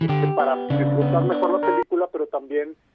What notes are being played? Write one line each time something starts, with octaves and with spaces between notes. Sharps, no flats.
E3
D3 G4
B3
C#3 D4
B3
D4
A#4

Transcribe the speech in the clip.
este para disfrutar mejor la película, pero también